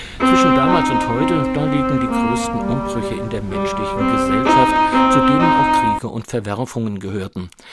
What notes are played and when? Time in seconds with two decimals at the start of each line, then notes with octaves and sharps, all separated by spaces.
0.20 C4
0.67 D#4
1.14 C4
1.62 C4
2.09 A#3
2.56 G3
3.51 G3
3.98 C4
4.46 D#4
4.93 C4
5.39 D#4